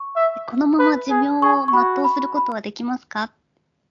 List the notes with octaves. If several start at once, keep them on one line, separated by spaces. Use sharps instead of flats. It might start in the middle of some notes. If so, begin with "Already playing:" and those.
Already playing: C#6
E5
B4
G#4
G#4 C#6
C#6
F#4 B5
B5
B5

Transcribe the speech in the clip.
このまま寿命を全うすることはできますか？